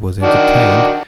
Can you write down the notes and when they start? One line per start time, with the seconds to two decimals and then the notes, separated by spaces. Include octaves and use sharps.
0.22 D#3 D4 F#4